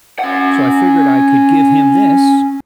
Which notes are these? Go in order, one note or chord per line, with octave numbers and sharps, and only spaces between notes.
C#4 F#5